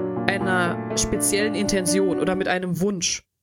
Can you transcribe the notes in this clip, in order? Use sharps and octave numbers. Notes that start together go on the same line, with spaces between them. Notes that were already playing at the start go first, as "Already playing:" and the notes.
Already playing: A#2 F#3 D4
A#2
A#2
A3
A3
D4
D4
D4
D4
F#4